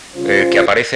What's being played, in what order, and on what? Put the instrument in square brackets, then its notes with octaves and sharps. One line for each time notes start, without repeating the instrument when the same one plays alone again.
[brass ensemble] C#3 G3 C#4 F4 C5